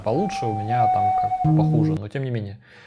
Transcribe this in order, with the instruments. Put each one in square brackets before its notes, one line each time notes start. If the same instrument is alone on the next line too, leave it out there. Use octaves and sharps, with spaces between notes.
[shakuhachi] G5
F#5
[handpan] D#3